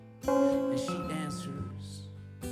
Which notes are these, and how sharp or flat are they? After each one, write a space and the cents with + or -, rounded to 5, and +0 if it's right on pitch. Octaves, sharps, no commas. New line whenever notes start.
C#4 +0 C5 -20
F3 +40 E6 -30